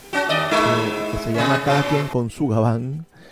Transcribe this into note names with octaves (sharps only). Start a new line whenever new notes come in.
C#4 F#4
D#2 D5 D#5
G#3 D#4 E4
C3 C#4
A#2 C#4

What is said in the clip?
que, se llama Cada quien con su Gabán.